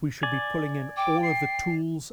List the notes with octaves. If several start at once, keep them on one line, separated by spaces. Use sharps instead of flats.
D5 G#5
G5 D6
C7